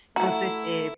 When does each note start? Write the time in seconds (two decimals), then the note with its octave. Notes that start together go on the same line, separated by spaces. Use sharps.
0.16 A3 E4 F#4 A#5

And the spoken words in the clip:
Entonces, eh,